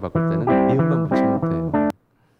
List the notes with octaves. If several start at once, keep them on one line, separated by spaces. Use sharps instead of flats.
E3
G3 C4 E4 G4
E3
G3 C4 E4 G4
E3
A3 D4